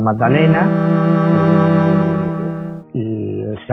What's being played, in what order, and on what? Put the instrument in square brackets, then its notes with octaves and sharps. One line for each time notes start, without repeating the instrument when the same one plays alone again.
[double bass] E3 G3